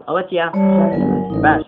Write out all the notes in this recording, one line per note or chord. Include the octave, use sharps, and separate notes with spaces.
G3 C#5 D5 A5
G1 F#3 A#4 G#5
A1 D#4 A#4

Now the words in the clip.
أو تيا باش.